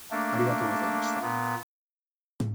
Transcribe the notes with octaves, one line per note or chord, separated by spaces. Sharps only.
A3 A#3 D4
A#2 B3